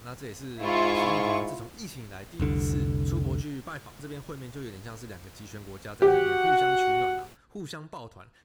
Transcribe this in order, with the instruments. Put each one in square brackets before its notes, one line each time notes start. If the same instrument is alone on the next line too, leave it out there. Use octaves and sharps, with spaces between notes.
[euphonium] G#2 [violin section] E4 F4 C#6
[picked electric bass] F1 C2 D3
[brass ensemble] F#4 F#5 [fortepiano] G4